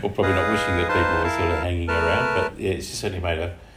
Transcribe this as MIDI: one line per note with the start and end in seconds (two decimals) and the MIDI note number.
0.23 0.88 68
0.23 0.88 71
0.23 0.88 75
0.23 0.88 77
0.23 0.88 87
0.89 1.23 63
0.89 1.23 71
0.89 1.23 72
0.89 1.23 77
0.89 1.23 81
0.89 1.23 84
1.24 1.63 64
1.24 1.63 70
1.24 1.63 77
1.24 1.63 81
1.88 2.47 57
1.88 2.47 70
1.88 2.47 71
1.88 2.47 81
1.88 2.47 89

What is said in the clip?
or probably not wishing that people were sort of hanging around. But yeah, she certainly made a,